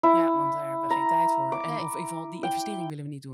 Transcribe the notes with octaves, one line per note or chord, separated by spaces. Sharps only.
E4
A#5
D6
G5